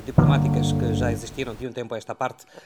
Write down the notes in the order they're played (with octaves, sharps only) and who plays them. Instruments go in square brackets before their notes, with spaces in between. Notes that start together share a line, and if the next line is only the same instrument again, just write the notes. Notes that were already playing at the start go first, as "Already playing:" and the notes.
[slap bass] G1 D3 F#3 A#3